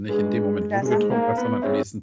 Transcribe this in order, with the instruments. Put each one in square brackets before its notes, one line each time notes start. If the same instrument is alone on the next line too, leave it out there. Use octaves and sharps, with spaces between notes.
[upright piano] G#3 [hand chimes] D4 F4 G#4 B4
[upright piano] G#3 [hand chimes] D#4 G#4 C5
[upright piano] A#3
B3
[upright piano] C4 [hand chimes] D#4 G#4 C#5 E5